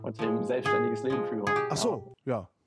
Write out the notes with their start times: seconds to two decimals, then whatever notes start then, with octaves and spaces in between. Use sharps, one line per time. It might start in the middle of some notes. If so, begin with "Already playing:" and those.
Already playing: A2
0.19 F3 G#3
0.65 A2 G#4
1.10 F3 G#3
1.47 G#4
1.55 B2 G4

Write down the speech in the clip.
und eben selbstständiges Leben führe. Ach so, ja.